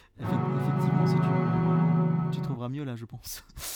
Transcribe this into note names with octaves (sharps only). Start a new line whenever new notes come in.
E2 A#2 C#3 E3 F#3 G3